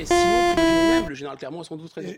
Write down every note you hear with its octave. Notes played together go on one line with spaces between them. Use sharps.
F4
E4